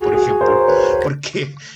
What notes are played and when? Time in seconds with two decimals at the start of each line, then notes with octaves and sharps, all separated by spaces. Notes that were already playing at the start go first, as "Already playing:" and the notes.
Already playing: F#4 G#4
0.14 F#4 G#4
0.41 A#4 C5
0.68 B4 C#5
0.90 B4